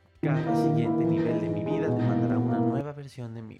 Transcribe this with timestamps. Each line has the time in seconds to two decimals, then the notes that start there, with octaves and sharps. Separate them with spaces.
0.23 D#3
0.43 A#3 E4
0.64 D#3
0.85 A#3 E4
1.04 E3
1.26 G#3 D#4
1.47 E3
1.66 G#3 D#4
1.87 B2
2.07 A#3 E4
2.28 B2
2.49 A#3 E4